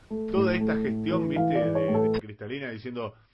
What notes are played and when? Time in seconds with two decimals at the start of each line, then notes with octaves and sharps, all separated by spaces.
0.10 A3
0.35 A2
0.61 A3
0.86 A2
1.11 E3
1.36 E3 F5
1.55 D5
1.62 E3
1.75 C#5
1.88 A2
1.94 A4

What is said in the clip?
toda esta gestión, viste, de, de Cristalina diciendo